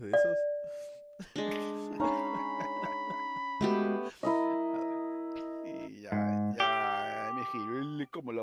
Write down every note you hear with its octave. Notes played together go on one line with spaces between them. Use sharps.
D5
G#3 D4
C#4 D#4 F5 A#5 B5
G#3 A3 B3 F#4 G4
E4 A#4 D#5
G#2
G4